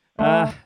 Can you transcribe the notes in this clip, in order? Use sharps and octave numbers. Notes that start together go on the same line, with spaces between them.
A3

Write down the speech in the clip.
uh,